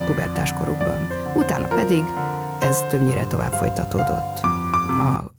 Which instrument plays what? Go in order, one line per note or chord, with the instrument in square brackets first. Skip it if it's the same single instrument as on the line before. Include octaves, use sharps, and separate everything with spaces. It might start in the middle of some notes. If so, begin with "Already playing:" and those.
Already playing: [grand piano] F2 D3 D5
D3
F2 D5
C5
D3
C5
F3 A#4
D3
D3 C5
G2
G2 F5
D3 F5
F2 D6
D6
C3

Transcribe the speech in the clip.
pubertás korukban. Utána pedig ez többnyire tovább folytatódott a